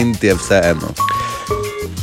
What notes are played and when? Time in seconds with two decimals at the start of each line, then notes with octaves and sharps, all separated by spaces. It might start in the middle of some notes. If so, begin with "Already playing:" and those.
1.00 C#6
1.51 G#4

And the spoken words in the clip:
in ti je vseeno.